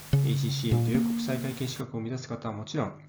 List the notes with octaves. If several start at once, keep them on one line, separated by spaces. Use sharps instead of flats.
C#3
A#2
A#3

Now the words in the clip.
ACCA という国際会計資格を目指す方はもちろん、